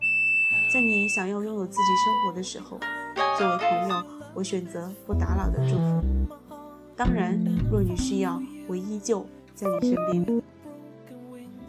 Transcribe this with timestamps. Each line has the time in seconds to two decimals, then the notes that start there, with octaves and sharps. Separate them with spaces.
0.02 E7
1.77 B5
2.82 A#4
3.16 G4 C#5 D#5 G#5
3.38 D#5 F5 G5 D6
3.59 F4 A4 D#5
3.89 A5 D#6
5.13 E2
5.28 D#2
5.43 A1
5.57 C3
5.78 E3
6.02 C2
7.05 F3 A3
7.57 E1 A1
7.99 C4
9.65 D5
9.82 B3
9.97 D#5
10.12 F3
10.28 A#3